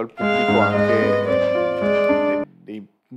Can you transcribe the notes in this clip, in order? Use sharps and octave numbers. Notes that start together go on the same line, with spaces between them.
G#3 F5
G#2
G#3 D#5
B3
C4 D5
F4
G#3 D5
D4